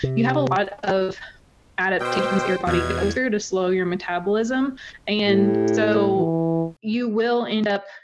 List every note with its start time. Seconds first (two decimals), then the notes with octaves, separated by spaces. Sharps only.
0.03 C3
2.00 B2 C5 G5
2.67 E2 B2 G#6
5.25 A2 G4
6.16 E3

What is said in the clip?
you have a lot of adaptations that your body goes through to slow your metabolism. And so you will end up